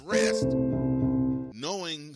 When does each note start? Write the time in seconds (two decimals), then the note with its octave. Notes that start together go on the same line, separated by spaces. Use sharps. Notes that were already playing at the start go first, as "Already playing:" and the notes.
0.11 A3 C5
0.42 C2
0.73 C2
1.02 C2